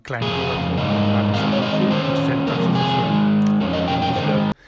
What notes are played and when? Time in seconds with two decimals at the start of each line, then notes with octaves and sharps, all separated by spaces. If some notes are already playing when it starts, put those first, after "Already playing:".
0.21 F2 C#3 A#3 G#4
0.77 G#2 G3 A#3 D#4
1.34 D#3 G#3 C4 D#4 F5
1.52 C#5
1.62 D#5
1.90 D#3 A#3 C#4 C5
2.47 C3 F3 G#3 A#4
2.75 G#4
3.03 D#3 G#3 D#4
3.60 F2 D#3 A#3 C#4
3.73 D#5
3.88 G5
4.02 G5
4.16 D#3 G#3 D#4 C5